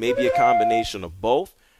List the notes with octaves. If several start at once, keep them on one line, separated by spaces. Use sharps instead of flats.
B4
C#5
C5
F5